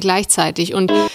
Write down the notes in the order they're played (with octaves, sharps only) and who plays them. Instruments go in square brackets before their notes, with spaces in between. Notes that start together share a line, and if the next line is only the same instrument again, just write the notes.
[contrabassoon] G#2 [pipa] E4